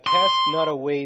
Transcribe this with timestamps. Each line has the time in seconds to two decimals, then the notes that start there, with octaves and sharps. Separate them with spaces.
0.07 C6